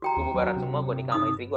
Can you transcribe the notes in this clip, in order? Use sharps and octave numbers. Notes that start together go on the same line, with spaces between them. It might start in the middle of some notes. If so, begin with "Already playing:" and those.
F#4 G5 A#5
D#2
F#3
C3
D#4 D#6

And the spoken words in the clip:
Gue bubaran semua, gue nikah sama istri gue.